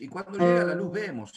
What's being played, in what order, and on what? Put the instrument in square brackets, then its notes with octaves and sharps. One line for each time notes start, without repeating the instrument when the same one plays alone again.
[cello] F3